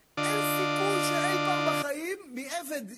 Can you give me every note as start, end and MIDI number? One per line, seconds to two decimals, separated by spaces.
0.17 1.82 50
0.17 1.82 62
0.17 1.82 65
0.17 1.82 74
0.17 1.82 75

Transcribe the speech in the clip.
אין סיכוי שאי פעם בחיים מעבד